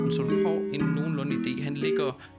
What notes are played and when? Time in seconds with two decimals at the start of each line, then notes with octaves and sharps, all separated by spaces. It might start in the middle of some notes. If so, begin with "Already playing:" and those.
Already playing: E3 A#3 C#4 G#4
0.28 G#3 D#4 G4
0.79 E3 G3 A#3 D#4
1.30 G#3 B3 E4
1.81 A#3 D#4 G4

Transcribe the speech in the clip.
den, så du får en nogenlunde idé. Han ligger